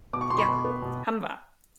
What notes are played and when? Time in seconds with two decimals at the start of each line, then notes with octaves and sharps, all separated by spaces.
0.13 B2 D6
0.21 C#6
0.30 B2 C6
0.38 B5 C#6
0.48 B2
0.65 B3
0.82 B2